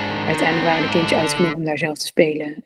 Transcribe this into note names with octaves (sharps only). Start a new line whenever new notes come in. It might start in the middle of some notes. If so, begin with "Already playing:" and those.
Already playing: G#2 D4
D#3
D#3
D4
B3 C4
B3
D4
G#2 C4
D4
D3
D3
D3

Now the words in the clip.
Uiteindelijk waren de kindjes uit genoeg om daar zelf te spelen.